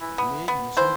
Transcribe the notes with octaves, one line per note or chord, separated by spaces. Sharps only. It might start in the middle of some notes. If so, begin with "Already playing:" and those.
Already playing: E3
B3
B3
E3 C5